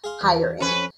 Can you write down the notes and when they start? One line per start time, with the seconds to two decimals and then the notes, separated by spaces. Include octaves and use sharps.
0.04 G#4 F5 C6
0.21 E2
0.60 F2 F3 C#4 B4